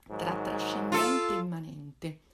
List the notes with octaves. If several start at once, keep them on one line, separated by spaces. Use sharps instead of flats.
G#2 D#3 F#3
F4 A4